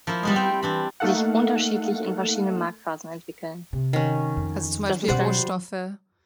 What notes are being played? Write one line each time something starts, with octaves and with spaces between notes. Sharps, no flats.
F3 A#3 E4
G3 G#3 B3 G#4
C4 G5
E3 C4 D4 B5
A3 A#3 D#4 A4 F5 F#5
C3
D#3 C#4
F2
B2 G3 C#4 C5 F#5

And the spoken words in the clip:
die sich unterschiedlich in verschiedenen Marktphasen entwickeln. Also zum Beispiel Rohstoffe.